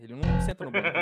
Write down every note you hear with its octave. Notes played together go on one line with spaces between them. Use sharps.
F1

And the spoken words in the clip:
Ele não senta no banco.